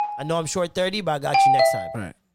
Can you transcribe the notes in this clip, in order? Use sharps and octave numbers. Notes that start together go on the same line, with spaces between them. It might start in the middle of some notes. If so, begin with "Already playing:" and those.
Already playing: G#5
G5
E5